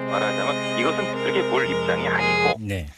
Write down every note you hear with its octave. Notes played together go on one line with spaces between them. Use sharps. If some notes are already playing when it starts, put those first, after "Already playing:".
Already playing: C3 G#3 C4
D#5
A#4
F2 C3 G#3
G#4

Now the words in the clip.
말하자면 이것은 그렇게 볼 입장이 아니고 네.